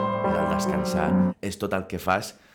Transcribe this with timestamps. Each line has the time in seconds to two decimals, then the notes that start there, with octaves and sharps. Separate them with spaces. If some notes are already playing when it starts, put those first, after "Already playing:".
Already playing: A2 G3 C5
0.24 G3
0.66 F#3
1.08 F#2